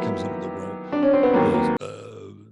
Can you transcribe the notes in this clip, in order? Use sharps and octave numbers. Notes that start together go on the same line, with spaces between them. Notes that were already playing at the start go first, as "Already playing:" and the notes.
Already playing: D#3 F#3 A#3 B3 E4 G4
D4
C#4
C4
B3
D#2 D#3 F#3 A#3 B3
A#3